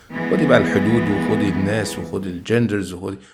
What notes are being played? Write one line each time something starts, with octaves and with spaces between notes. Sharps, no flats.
E3 G#3 B3